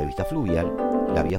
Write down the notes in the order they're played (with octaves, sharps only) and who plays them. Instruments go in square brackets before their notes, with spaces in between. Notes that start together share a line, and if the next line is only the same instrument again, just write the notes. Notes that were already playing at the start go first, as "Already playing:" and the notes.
Already playing: [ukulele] G4
D5
[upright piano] B3 D4 [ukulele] D5
[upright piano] A3 C4
[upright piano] B3 D4 [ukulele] G4
[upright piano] A3 C4
[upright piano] G3 B3 [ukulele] G4